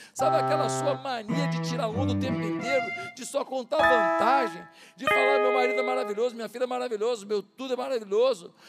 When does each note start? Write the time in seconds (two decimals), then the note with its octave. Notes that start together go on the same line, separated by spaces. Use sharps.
0.19 C3 G5 E6
1.29 E3
1.93 G2
2.26 E3
2.61 F5
3.79 E4 E5 G#5 D#6 A6
5.07 G#4 D#5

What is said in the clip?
Sabe aquela sua mania de tirar onda o tempo inteiro, de só contar vantagem, de falar meu marido é maravilhoso, minha filha é maravilhosa, meu tudo é maravilhoso.